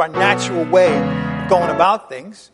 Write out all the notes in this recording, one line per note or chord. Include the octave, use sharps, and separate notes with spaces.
B2 F#3 B3 F#4 A4
E2 C#3 G#3 B3
F#3 C#4 E4 A4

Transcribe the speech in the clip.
our natural way of going about things.